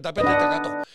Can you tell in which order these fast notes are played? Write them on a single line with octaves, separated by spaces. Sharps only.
D#5 B4 D4 F#5